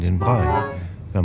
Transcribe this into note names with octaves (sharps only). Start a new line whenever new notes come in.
D2 G4
F#4
C#3 G3 D4
C#5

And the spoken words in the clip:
den Brei. Wenn